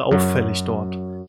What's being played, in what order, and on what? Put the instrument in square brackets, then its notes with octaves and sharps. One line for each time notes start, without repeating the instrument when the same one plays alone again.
[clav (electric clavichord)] F#2 F#3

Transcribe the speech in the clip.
auffällig dort.